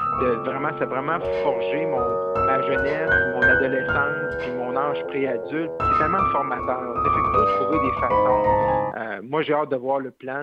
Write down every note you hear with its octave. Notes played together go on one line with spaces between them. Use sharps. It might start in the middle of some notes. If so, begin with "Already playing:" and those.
Already playing: D#6 E6
C#6
F2 D6
F#2
D#6
E6
F#6
F#6
G6
G6
E2 F#6
F6
F2
F#2
F2
E2
F2 E6
D#6
E6
D6
C#6
D#6
D6
C#6
D6
G2 D#6
C#6
D6
C#6
G#2 B5
A#5
A#5
A5
A5
G#5